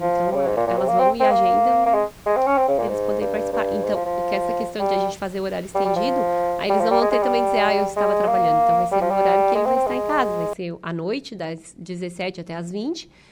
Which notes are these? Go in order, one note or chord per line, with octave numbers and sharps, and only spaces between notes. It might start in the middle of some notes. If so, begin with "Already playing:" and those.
Already playing: F3
C3
C#3
G#2
A#2
A#2
C3
A#3
C4
C4
A#3
A#3
G#3
G#3
C4
C#4
C4
C#3
A#2
G#2
G2
G2
G#2
F3
F3
G3
G3
G3
F3
G3
F3
G3
G#3
G#3
G3
G#3
A#3
G3
F3
G3
G#3
C4
C4
G#3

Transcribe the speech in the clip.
Então, a, elas vão e agendam e para eles poderem participar. Então, que essa questão de a gente fazer o horário estendido, aí eles não vão ter também dizer, ah, eu estava trabalhando. Então, vai ser no horário que ele vai estar em casa. Vai ser à noite, das 17 até as 20,